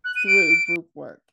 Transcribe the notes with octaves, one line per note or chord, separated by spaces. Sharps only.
F#6
D#7
D7